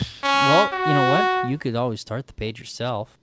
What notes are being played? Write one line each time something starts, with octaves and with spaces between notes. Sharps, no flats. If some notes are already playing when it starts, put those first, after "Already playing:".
C#4
F#4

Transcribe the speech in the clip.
Well, you know what? You could always start the page yourself.